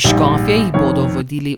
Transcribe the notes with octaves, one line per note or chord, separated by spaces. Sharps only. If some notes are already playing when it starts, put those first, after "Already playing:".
A#1 G#2 G3
F1 F2 D#3 C#5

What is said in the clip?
škofje jih bodo vodili